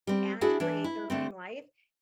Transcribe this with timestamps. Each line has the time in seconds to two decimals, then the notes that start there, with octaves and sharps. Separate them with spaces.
0.07 G3 C4
0.41 D4 E4 F#4 G#4 A4
0.60 E3 D4
0.84 E4
1.10 D3 A3 C4